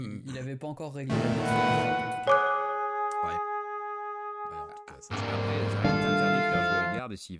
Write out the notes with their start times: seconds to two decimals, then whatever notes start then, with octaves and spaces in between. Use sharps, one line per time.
1.10 A#2 D#3 A3
1.42 B4 F#5
2.27 G#4 C#5 D6 F#6
5.11 G#2 C3 A#3 D4
5.84 D#3 G3 D4 E4 F4 A4 F5
6.55 F3 F4